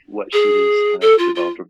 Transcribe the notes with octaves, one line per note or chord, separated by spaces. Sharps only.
G#4
A4
F4
F4